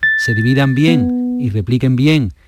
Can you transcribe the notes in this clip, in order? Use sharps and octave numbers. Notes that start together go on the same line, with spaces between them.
A6
B3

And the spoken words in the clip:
se dividan bien y repliquen bien